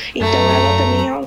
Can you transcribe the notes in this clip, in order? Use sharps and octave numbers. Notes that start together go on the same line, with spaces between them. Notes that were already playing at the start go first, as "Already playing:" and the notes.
F#2 A3 A#5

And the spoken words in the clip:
Então ela também é uma